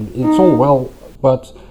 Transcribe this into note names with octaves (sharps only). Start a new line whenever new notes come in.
D#4